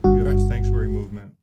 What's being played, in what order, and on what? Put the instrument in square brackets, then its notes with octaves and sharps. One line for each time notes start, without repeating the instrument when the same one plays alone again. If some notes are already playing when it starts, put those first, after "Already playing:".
[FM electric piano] G1 G2 F#4